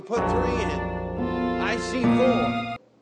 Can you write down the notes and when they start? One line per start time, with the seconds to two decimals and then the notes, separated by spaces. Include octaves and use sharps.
0.16 A#1 F2 F#3 D4
1.18 B3 F4 A4
2.04 A#2 A#3 B3 F5 D#6